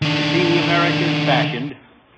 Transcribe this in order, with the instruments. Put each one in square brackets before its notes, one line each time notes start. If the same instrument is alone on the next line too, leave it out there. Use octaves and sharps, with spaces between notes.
[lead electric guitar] D#3 D4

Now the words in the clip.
to see the Americas fashioned